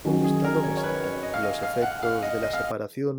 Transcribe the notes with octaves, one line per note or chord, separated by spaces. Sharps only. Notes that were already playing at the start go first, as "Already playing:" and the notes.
D#3 F#3 C#4 F#4
G#4
A#4
C#5
C#5
B4
C#5
D#5
F5
D#5
F5
F#5
F5
D#5
D#5
F5